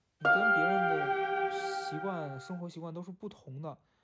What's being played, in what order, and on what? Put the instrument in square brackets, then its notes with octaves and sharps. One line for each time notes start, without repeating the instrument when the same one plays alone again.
[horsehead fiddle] G4 G5 [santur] F5